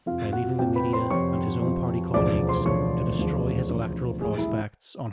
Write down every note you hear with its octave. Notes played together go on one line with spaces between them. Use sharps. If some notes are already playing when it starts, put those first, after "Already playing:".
F2 C3 F3 F4 F5
F#4 F#5
F2 C3 F3 G4 G5
B4 B5
C5 C6
F2 C3 F3 C#5 C#6
F2 C3 F3
E1 D2 C#3 F3 D5 D6
C5 C6
E1 D2 C#3 F3 C#5 C#6
E1 D2 C#3 F3
E1 D2 C#3 F3
A#1 A2 E3 G3 G#4 G#5
E4 E5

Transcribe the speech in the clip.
by leaving the media and his own party colleagues to destroy his electoral prospects on